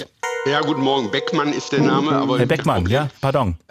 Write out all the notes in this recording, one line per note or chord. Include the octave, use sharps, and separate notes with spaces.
A#4 B4 F#5 A#5 C6
D3 D#3 F#3 A#3
C#3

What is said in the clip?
Ja. Ja, guten Morgen. Beckmann ist der Name, aber. Herr Beckmann, ja, pardon.